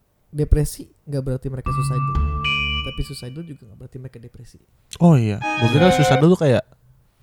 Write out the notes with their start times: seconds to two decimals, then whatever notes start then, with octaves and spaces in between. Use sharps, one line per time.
1.66 C#3 D6
2.15 D2
2.44 D7 D#7 F#7
5.42 D#4 G#5
5.74 C4 F#5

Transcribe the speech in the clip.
depresi nggak berarti mereka suicidal tapi suicidal juga nggak berarti mereka depresi Oh iya, gue kira Iya. suicidal tuh kayak